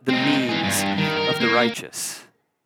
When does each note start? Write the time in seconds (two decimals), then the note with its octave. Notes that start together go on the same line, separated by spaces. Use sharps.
0.09 C4 D#4
0.49 E3 G#4
0.63 G2
0.98 D#3
1.17 A#4
1.40 A#3